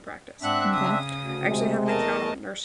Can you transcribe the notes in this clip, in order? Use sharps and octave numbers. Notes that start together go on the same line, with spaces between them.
G#2 C4 D4 E5 F#5 F#6
C#3 D#6
D2
C3 G#3
E2 A3 A#4 D#5 A5